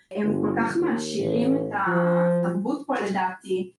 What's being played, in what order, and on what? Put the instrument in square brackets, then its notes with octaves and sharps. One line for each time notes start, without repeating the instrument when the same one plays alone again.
[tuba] G1
D#2
A1
F3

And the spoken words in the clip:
הם כל כך מעשירים את התרבות פה לדעתי.